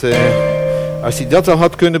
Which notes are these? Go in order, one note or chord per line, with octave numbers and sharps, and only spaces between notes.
D#3 C5 D5